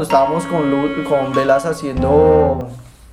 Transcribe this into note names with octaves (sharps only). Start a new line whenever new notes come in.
C#4 A#5
C#6
E2 C4